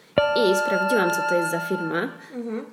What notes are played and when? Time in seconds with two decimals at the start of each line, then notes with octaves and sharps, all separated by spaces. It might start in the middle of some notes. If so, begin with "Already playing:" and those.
0.18 D5 A5 F6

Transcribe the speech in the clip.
I sprawdziłam, co to jest za firma. Mhm.